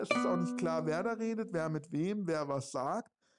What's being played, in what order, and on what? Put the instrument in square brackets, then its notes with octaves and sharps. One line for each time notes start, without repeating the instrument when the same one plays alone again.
[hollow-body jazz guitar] B3 D5